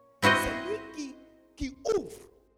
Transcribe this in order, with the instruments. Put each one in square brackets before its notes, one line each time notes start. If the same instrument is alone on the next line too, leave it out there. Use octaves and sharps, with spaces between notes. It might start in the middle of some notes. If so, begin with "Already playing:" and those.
[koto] C4 E4 F#4 C5 D#5